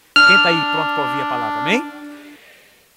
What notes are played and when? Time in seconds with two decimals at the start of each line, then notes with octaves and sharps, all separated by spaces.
0.16 D4 F6